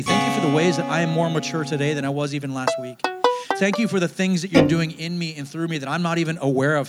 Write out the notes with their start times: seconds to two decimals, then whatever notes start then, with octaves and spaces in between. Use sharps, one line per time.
0.06 C#3 B3 C#6
2.67 E5
3.04 F#4
3.24 B4
3.50 G4
3.73 D5
4.55 F2 D3 D#3 C4 C#4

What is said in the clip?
Thank you for the ways that I am more mature today than I was even last week. Thank you for the things that you're doing in me and through me that I'm not even aware of.